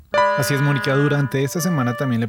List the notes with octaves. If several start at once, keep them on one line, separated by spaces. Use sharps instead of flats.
G#3 D5 B5
D5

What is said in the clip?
Así es, Mónica. Durante esta semana también le